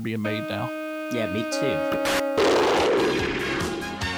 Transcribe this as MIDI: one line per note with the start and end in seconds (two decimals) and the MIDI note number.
0.25 2.58 63
1.52 2.76 61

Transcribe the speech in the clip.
being made now. Yeah, me too.